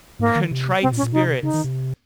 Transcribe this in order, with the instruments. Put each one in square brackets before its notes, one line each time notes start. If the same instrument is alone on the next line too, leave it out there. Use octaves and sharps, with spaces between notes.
[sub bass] G#2 [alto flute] A#3
[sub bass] D#3
C3
[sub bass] C3 [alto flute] C4
[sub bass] A#2
[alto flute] C#4
[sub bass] A#2
[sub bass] C3 [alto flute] D#4
[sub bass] C#3 [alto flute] D#4
[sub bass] D#3
C3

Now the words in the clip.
contrite spirits